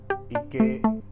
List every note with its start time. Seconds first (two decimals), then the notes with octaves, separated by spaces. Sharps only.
0.10 G4
0.35 D4
0.60 A3
0.84 A3